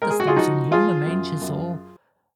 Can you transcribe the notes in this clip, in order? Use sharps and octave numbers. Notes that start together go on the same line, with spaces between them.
G#3 A#4
G#4
F#4
F4 G#4
F3 D#4 F#4
F3 F4 G#4
F#2
F#2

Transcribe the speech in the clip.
dass da so ein junger Mensch so äh,